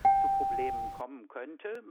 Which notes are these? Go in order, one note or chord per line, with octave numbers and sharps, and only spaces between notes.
G5